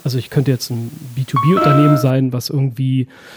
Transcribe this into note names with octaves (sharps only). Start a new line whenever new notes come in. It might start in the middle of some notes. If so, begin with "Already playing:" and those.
C#6
D#4 F4 E6